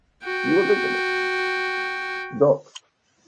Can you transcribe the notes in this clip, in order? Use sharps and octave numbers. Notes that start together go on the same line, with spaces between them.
F#4 G5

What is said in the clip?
you will live in it. Doc.